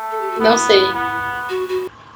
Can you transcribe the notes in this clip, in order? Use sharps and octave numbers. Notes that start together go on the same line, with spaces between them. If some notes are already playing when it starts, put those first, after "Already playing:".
Already playing: A3
A4
G4
F#4
B3 E4
B3
F#4
F#4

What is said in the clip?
Não sei.